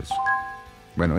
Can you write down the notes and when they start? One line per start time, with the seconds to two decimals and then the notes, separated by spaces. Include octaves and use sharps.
0.11 G5
0.19 C6
0.26 G#6